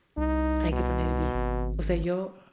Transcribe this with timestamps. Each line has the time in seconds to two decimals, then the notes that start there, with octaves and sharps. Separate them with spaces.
0.17 C2 D#4
0.72 B2
1.34 G#1